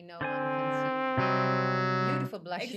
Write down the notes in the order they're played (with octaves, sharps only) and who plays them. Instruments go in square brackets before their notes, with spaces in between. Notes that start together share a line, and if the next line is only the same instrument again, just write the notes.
[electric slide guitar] D3 C5 G#5 [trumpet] C4
[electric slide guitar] C3 G3 D#5 [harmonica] F#3